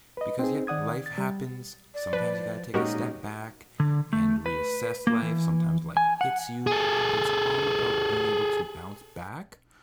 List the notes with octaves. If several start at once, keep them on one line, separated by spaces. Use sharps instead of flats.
B4 D#5
C4 D#4 G#4
D#3 D5 F#5 D#6 G#6
A6
G3
D5
F3 B4
A#2 G#3 C#4 D#4 F#4 G4 A#4
D3
A3
B4
A#3
E3
G#5
F#5
G#4 A4